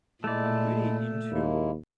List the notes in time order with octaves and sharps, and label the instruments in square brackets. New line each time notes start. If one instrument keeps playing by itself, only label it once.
[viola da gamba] A#2 [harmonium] G#3 E4 A5 [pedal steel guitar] A3 D5
[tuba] D#2 [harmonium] G#3 A#3 E4